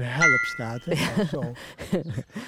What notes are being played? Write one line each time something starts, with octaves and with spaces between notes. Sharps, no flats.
F6 B6 C7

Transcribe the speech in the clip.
help staat. Hè? Zo.